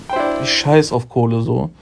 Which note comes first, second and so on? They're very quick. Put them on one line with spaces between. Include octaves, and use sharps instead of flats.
G5 C5 E4 D4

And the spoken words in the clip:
ich scheiß auf Kohle so.